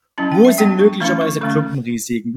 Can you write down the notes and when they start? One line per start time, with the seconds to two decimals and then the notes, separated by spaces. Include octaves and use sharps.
0.18 F#3 C#4 E4 A5
0.32 G5
0.45 E5
0.58 F#3 B3 D4 G5
0.79 C#6
1.00 E3 A3 C#4 E4 C#6
1.21 C#6
1.41 D3 A3 C#4 C#6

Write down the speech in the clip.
Wo sind möglicherweise Klumpenrisiken?